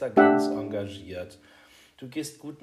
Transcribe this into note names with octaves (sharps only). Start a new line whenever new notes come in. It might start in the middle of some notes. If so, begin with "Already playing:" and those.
A3 D4 G4 E5 F#5